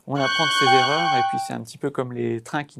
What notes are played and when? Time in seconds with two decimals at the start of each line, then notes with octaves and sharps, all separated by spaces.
0.19 C#6 F#6 G6
0.66 G5